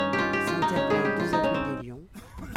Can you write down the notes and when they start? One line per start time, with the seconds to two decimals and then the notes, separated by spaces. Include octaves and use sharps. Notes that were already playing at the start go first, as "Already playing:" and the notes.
Already playing: G2 D#3 C#4 D#4
0.13 G4
0.18 F4
0.33 G4
0.47 F4
0.62 D#4
0.76 C#4
0.90 G#2 G3 G#4
1.05 G4
1.20 F4
1.33 D#4
1.44 C#4
1.54 C4